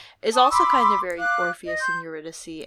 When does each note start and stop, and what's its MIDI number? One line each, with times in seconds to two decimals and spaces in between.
0.33 0.51 81
0.33 0.51 85
0.33 0.51 87
0.51 0.99 83
0.51 0.99 84
0.51 0.99 86
0.51 0.99 88
1.18 1.50 77
1.18 1.50 86
1.18 1.50 90
1.65 1.80 75
1.81 1.98 84
1.81 1.98 91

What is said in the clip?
is also kind of very Orpheus and Eurydice.